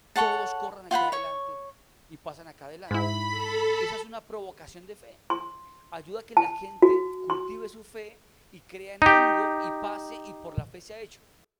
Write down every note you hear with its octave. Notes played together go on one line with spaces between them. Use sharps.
A4 C#5 F#5 A5
F4 F#5 G5 B5
C#5 C#6
G#2 E4 B5
A4
C6
A5
F#4
C6
D#4 G4